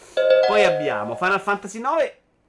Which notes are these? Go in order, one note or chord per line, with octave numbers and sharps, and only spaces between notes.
C5 D#5
C5 D#5
D#5 F#5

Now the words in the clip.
Poi abbiamo Final Fantasy IX,